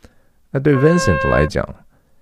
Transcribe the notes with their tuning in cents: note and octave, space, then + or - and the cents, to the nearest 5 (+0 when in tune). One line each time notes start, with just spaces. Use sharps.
C5 +30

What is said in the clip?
那对 Vincent 来讲，